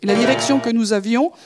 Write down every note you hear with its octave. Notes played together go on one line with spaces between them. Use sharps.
A#3
G3
A3
A#2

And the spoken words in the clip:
Et la direction que nous avions,